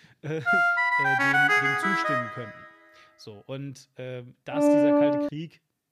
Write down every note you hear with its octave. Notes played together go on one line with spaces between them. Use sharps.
F5
B5
B5
G5
C#4
F#5
G#4
G#4
E4
D#5
D4